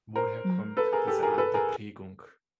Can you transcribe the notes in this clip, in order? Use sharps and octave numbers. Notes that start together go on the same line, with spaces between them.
A#4 C5
A4 B4
G#4 A#4
G4 A4
G#4 A#4
A4 B4
G#4 A#4